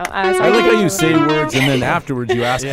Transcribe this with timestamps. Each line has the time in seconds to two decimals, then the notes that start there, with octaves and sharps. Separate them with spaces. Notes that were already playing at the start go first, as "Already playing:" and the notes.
0.23 F#4
0.43 F#4
0.53 F4
0.99 F4
1.14 E4
1.29 D#4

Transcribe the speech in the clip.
Uh, sorry I like how you you- say words and then afterwards you ask me